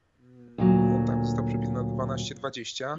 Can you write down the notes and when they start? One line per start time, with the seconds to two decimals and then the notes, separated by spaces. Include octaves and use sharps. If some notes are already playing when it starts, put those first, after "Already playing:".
0.58 D2 A#2 F#3